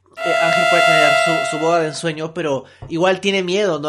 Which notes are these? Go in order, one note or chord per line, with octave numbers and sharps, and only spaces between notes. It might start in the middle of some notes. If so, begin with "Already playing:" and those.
E5 F5